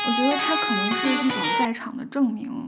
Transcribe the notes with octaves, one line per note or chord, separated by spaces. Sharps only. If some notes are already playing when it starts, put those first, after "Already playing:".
Already playing: G#4
F#4
G#4
F#4
D4
B4
A#4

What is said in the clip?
我觉得它可能是一种在场的证明。